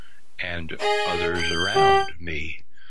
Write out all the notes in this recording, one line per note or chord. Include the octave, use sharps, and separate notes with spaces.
G#4 D#5
G6
G4